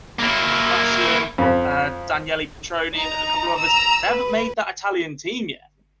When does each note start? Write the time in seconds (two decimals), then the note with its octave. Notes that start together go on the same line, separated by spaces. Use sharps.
0.19 A#3 E4
1.38 F2
2.93 D#4 A#5
3.58 A#5 E6
4.05 B4